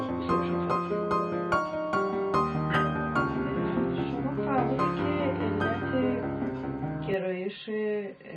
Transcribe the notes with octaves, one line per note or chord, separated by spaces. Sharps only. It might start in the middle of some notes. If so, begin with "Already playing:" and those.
Already playing: C4 C#6
F2
F3 C6 D#6
F3
F3 C6 D#6
G#3
F3 C6 D#6
F3
D#4 C#6 F6
D#4
G3 C#6 F6
G3
D#2 C6 D#6
D#3
D#2 D#6 G6
D#2
C#2 C#6 F6
C3
F3
C3
C#2
C#3
G#3
C#2
F3 C6 D#6
G2
G2
G2
C#2 D#6 G6
C#2
G#3
C#2
C3
C#2
D#3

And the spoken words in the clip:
خوب حسابشون فرق میکن شما فرمودین که علت گرایش